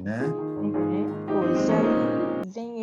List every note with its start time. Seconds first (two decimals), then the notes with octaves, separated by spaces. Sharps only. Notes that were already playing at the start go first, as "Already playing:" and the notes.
0.19 D#3 F4 G#4
0.38 D#3
0.56 G#2
0.74 G#2 F4 G#4
0.92 D#3
1.10 D#3
1.28 F3 D#4 G4
1.41 C4 D#4
1.47 F3
1.55 G#3 C4
1.64 F3 A#3 C#4
1.82 F3 C4 D#4
2.01 A#2
2.18 A#2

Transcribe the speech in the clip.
né? né? Uhum. Pois aí vem